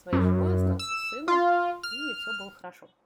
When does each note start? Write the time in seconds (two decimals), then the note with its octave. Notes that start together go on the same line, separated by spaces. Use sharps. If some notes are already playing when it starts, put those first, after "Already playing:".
0.13 F#2
0.79 E6
1.28 F4
1.83 F6